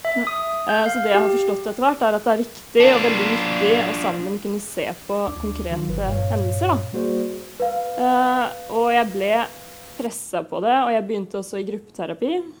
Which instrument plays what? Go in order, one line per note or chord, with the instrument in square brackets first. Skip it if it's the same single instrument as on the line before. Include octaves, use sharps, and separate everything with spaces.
[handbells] E5
D#6
G6
F5
G4
[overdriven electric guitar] D4 F4
[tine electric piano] D2 D4 D6
D#3 F#3 F4
G1 B4
G2 A#2 C#5 F5
G3 A#3 F#4 G#4 C5 D5
[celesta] B4 F5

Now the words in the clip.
Nei. så det jeg har forstått etter hvert, er at det er viktig og veldig nyttig å sammen kunne se på konkrete hendelser. Da. og jeg ble pressa på det, og jeg begynte også i gruppeterapi.